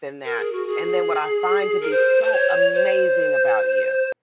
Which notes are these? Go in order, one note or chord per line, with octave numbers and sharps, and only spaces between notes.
A#4
G#4
F#4
G#4
A#4
C5
C5
C#5
C5